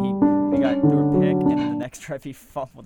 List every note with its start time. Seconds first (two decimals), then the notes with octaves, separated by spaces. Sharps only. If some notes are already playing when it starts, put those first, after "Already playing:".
Already playing: G3
0.22 D4
0.52 C#4
0.83 D3
1.14 F#3
1.46 D4